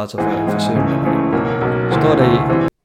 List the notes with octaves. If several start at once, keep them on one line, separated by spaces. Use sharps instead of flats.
G#2 E3 G#3
G#2 E3 G#3
C#2 C#3 E3 A3
C#2 C#3 E3 A3
B1 B2 F#3 A#3
B1 B2 F#3 A#3
D2 C3 E3 A3 C4
D2 C3 E3 A3 C4
E3 G3 C4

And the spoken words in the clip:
alltså för, för synderna det. Står det i,